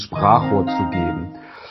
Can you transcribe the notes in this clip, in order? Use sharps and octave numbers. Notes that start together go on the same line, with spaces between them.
D#3 D#5 G#5
C4 F5 A#5
D#4 F5 A#5
D#3 F5 A#5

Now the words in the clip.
Sprachrohr zu geben.